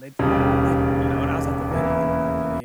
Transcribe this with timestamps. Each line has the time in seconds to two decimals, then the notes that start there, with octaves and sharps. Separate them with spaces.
0.19 E1 D#2 C#3 G3
1.71 E2 C#3 E3 A#3 E4